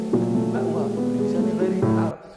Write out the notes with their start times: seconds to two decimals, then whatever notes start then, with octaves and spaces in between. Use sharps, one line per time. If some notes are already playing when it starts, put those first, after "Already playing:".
Already playing: F#3 A3
0.13 A#2 F#3
0.34 A3
0.56 G4
0.76 G#3
0.97 B3
1.19 G#3
1.39 A3
1.61 F#3
1.82 A2 F#3